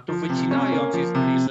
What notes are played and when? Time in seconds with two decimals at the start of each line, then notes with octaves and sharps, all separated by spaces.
0.09 F3
0.29 C3
0.51 C#4
0.72 A#3
0.94 F3
1.15 C3